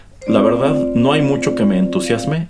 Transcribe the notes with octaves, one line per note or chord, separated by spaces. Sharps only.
C5
A3 C4 F4 D5
A3 C4 F4
A3 C4 F4 F5